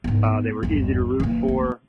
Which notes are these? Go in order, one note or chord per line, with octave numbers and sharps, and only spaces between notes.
G#2 B3
G1 E2
E3 A#3
D2